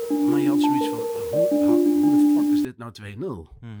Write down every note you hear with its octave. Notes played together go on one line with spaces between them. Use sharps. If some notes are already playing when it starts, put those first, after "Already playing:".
Already playing: A#4
D4
F4
D4
A5
A#4
A#4
A#4
D5
D4
F4
D4
D4
D4
D4